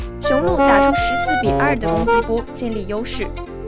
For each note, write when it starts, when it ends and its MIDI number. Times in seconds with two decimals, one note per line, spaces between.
0.25 0.39 74
0.41 0.55 53
0.58 0.90 61
0.92 1.24 77
1.27 1.41 78
1.44 1.73 49
1.83 2.02 52
2.07 2.20 70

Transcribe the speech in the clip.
雄鹿打出十四比二的攻击波，建立优势。